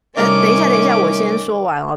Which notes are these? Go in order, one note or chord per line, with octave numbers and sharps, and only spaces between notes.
C2 D#3 A3 C#4 A#4 D6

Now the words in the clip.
呃，等一下，等一下，我先说完哦。